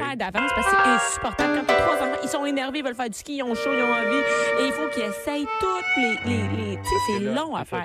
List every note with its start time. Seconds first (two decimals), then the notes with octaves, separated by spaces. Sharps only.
0.37 B4 C5 F5
0.66 G4
0.79 A#4 C#5 F5
1.39 D4 G#4
1.69 G4 B4 C5 D5 E5 F#5
3.51 A#4 D5
5.45 A4
5.82 F#5
6.21 G2
6.84 B5